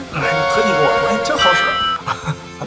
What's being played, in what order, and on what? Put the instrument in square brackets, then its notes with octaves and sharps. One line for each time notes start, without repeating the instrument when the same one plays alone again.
[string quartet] A#4 C#5 F5 [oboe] F#5
[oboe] G4 [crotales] E6 F#7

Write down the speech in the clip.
哎，还特意跟我说，哎，真好使。